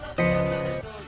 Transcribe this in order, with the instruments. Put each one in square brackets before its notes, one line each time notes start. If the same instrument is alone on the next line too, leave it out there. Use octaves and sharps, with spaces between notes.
[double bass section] C#2 C#3 [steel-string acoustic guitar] F3 B3 [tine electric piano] C5 B6 C#7 [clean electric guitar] D#5